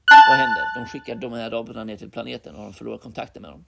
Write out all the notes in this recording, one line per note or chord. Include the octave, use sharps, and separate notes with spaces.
A5 F#6